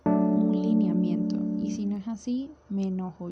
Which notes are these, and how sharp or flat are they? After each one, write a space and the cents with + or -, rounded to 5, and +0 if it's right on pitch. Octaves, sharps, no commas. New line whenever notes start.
F#3 +0 A3 +0 D4 +0